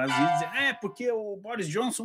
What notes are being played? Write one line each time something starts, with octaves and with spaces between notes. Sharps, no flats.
F5 F#5 A5 B5 D6 G6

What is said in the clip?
Aziz dizer, é, porque o Boris Johnson